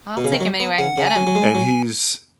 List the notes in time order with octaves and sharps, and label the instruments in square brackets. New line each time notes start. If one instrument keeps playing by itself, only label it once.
[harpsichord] B2
C#3
D#3
F#3
B3
[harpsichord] C#3 [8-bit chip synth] F#5
[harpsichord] C#3
[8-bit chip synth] G#5
[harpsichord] F#3
F#3
G#3
F#3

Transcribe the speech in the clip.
I'll take him anywhere I can get him. and he's